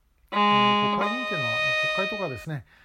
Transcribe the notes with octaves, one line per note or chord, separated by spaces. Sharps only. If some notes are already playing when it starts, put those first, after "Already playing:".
G#3
D#5